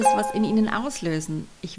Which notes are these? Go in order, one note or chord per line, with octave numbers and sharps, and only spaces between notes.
C5 G#5